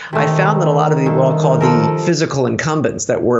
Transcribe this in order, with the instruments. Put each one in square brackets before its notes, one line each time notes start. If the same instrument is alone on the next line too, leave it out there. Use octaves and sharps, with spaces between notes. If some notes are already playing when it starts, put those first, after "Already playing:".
[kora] C3 A3 [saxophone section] D#3
[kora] G2 A4
F3 A4 A#4